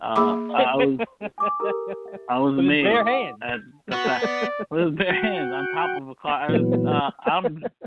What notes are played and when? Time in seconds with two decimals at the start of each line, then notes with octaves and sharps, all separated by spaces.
0.16 A#3 G#4 B5 D6
1.38 G#5 D6
1.60 G4 A4 A#4 A#5
2.08 E5
2.81 E4 A4 D5 E5
2.94 D6
3.13 F#5
3.92 B3 F#4
4.23 D5
5.09 F#4 F#5 G5
6.49 A#2 E3 F#3 B3